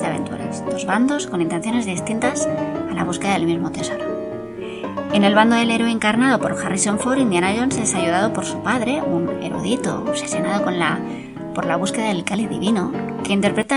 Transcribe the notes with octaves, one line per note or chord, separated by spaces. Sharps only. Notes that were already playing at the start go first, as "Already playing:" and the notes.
Already playing: D#3 G3 A#3 D4 C#5 D5
G#2
D#3 G3 A#3
B2 C#4 C#5
G#3 C5
B2
G#3
F#2
D#3 G#3
F#2 D4 D5
D#4 D#5
D#3 G#3
D4 D5
F2 E4 E5
C#3 E3
F2
C#3 E3
A#2 D#5
D5
D#4 D#5
F#3 A3
A#2
F#3 A3
G2 C5
C#4 C#5
E3 G3 D4 D5
D4 D5
G2 C5
E3 G3
G2
D3 F3
G2 C#4 C#5
D3 F3
F2 C#5
C5
B4
C3 D#3 F#3 C5
F2
C3 D#3 F#3
G#2 E4 E5
D#3 G#3
G#2
D#3 G#3
G#2 C#4 C#5
F3 A3 C#4 C#5
G#2 C5
B4
F3 A3
C5
C3 D4 D5
E3 G3 A#3 D#4 D#5
C3 D4 D5
E3 G3 A#3
C3
E3 G#3
C3 C#4 C#5
E3 G#3
G2
D3 G3 A#3
G2 C5
D3 G3 A#3
F#2
D3 F3 A#3